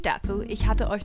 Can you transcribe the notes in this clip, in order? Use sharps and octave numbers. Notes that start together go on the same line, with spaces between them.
A#3
G1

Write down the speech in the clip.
dazu. Ich hatte euch